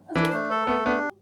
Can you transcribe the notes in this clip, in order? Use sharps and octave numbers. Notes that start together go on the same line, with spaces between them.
E3 D4
A3
A4
A3 B3
B3 D4